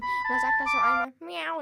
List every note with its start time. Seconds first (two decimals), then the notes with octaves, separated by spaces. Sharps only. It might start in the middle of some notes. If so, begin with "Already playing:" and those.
0.02 B5
0.25 A5
0.66 D6
0.83 F5